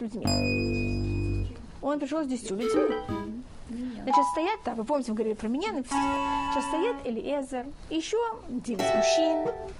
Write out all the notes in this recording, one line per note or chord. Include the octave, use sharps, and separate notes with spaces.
G1 D#7
A4
D#4 G4 G#4
B4 G5
G#2 E4
G#5 B5
C#4 A5 B5
F#4 G4 A4 E5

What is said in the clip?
людьми? Он пришел с десятью людьми. Значит, стоят там, вы помните, мы говорили про меня, сейчас стоят Элиезер, еще девять мужчин